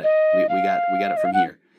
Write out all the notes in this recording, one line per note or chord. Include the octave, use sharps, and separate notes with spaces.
D#5
F5
D#5
F5
F#5